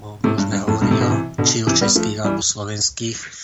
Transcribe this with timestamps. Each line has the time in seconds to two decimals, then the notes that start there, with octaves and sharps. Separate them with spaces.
0.24 A2 C3
0.38 G2
0.52 G2
0.67 F2 A2
0.81 G2 B2
0.91 A2 C3
1.01 B2 D3
1.10 C3 E3
1.38 B2 D3
1.67 C3 E3
1.81 G3 B3
1.95 F3 A3
2.25 E3 G3